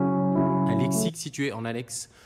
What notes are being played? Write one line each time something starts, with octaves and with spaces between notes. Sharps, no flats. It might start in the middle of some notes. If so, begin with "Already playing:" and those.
Already playing: C#3 F#3 C#4 E4
C#3 F#3 C#4 E4
A3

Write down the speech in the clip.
Un lexique situé en annexe